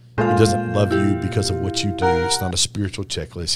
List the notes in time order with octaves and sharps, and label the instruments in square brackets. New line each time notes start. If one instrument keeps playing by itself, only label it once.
[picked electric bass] A#2 [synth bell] G#3 A4 F5 [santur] F4 C5
[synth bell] E4 G4
[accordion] A#4 [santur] F#5